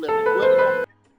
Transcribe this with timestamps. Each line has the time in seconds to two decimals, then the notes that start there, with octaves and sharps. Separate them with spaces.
0.08 A4
0.26 B4
0.42 C5
0.59 B4